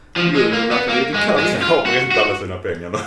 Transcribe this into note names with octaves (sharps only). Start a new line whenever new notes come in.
F3
G#3
A#3
B3
A#3
G#3
G#3
F4
F#4
F#4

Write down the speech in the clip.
Nu verkar han lite kall Han igen. har bränt alla sina pengar.